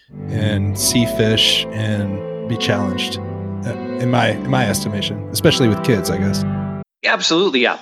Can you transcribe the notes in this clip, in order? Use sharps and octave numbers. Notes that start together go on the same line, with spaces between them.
G1 G2 D3 G3
A1 A2 F#3 B3 E4
E3 A3 C4
A2 E3 A3 C4
A2 G3 B3 F#4 C5
G2 E3 G3
A2 F#3 B3 F#4 C5
D2 D3 G3 C4 E4
G1 G2 E3
E3 G3 C4 E4 G4
G1 G2 E3 G3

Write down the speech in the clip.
and see fish and be challenged uh, in my in my estimation, especially with kids, I guess. Absolutely, yeah.